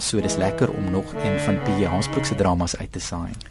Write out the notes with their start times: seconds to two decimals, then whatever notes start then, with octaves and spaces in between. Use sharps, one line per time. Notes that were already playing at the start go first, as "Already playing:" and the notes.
0.20 E3 G#3
0.67 D#3
1.14 D3 A3
1.61 C#3 B3
2.08 D#4